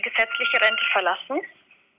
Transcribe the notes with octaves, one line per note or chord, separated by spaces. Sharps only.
F6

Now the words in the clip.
gesetzliche Rente verlassen?